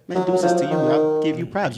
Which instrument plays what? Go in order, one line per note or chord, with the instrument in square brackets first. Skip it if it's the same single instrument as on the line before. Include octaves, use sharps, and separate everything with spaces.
[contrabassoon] F#3
F#3
F3
D#3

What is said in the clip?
Man, deuces to you. I'll give you props.